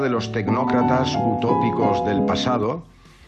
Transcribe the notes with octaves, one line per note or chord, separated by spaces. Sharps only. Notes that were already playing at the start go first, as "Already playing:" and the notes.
Already playing: D5 F#5
A2 F#3 A3
B2 A3 A5
B5
F#5 A5
F2 D3 F#3 F#5 A5
A2 F#3 B3 F5 G#5
C#3 F3 A3 G#5 B5
B2 F#3 B3 F5 G#5
C#3 G#3 B3